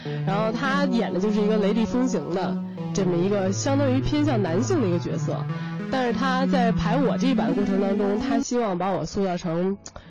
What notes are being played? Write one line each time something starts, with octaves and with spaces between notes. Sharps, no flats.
D3
E3
F#3
E3
G#3
F#3
E3
D3
B2
A2
A2
B2
A2
B2
B2
A2
B2
E3
D3
E3
G#3
G#3
F#3
F#3
E3
F#3
A3
C#4
B3
A3
B3
C#4